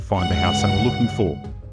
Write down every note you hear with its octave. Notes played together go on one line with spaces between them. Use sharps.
G1 C#2 F#5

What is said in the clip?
find the house they were looking for.